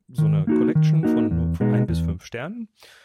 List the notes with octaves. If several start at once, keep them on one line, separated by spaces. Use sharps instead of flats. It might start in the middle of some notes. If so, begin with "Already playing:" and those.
D#3
A#3 D#4 F#4
D#3
A#3 D#4 F#4
E2
B2 G#3 B3 D#4
E2